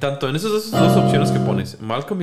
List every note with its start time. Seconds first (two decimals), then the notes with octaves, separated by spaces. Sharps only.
0.73 C2 F#2 A#3 D5 F5 B5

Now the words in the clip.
tanto en esas dos, dos opciones que pones, Malcolm